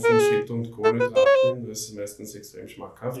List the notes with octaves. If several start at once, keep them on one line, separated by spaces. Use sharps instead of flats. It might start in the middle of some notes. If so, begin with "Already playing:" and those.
A#4
A4
G#4
A4
B4
C5
C#5
C5